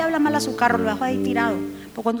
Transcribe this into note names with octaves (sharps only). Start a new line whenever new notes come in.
A2
F#2
G2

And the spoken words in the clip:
habla mal a su carro, lo deja ahí tirado. O cuando